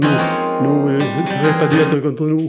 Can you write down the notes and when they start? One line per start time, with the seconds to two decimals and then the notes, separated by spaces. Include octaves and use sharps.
0.02 E3 F3 C4 C#4 D#4 F#4
0.18 G#3 A#3 C4 F4 C#5
1.00 G3
1.26 F#3 G3
1.43 E3 G#4 A#4 C5
1.70 F2 C#3 F3 G3